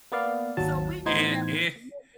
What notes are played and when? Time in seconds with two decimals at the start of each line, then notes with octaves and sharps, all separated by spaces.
0.12 A#3 B3 D5 F5
0.57 G#1 D#2 F#3 A5
1.06 A2 E3 B3 D#4 C5 G#6